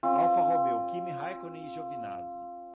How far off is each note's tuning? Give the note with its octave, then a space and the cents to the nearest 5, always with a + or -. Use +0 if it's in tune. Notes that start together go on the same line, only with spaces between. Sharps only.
C4 +40 F4 +0